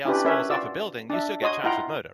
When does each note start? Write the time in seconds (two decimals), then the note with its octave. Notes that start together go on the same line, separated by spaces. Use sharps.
0.05 C#4 D4 E4 F4 G4 B4
0.25 C#4 A#4 B4 C#5 E5
0.50 F4 F#4 D5 E6
1.10 D4 E5
1.42 F#4 C#5 D#5 C6 D#6
1.64 E4 F4 F#5 G5 A#5